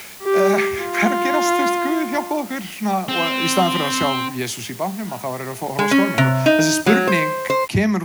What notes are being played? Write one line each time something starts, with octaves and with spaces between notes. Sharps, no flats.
G4
F4
C4
G#3
C#4
C3
D#4
F#3
C5
C5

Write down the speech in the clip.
uh, hvað er að gerast, þú veist, Guð hjálpa okkur svona, og í staðan fyrir að sjá Jésús í bánum að þá er það að horfa á stormin og þessi spurning kemur